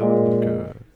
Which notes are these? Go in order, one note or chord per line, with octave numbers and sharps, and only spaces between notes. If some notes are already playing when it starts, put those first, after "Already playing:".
Already playing: A#2 G#3